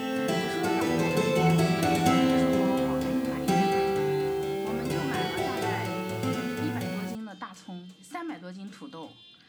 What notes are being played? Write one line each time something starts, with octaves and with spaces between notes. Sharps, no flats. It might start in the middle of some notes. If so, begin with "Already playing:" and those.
Already playing: A3 C4
D3
E4 G4
E2
G3 F#4 A4
G4 B4
E2
A4 C5
D3
A4 C5
E2 F#4 A4
F#4
G3 E4 G4
E2 D4 F#4
F#4
D3 C4 E4
E2
G3
D2
D3
D2
G3 E4 G4
D2
D3
D2
G3
D2
C5
D3 G4 B4
D2 F#4 A4
G3 E4 G4
B4
A2 F#4 A4
F#3
A2
C4
A3 B3
A2
F#3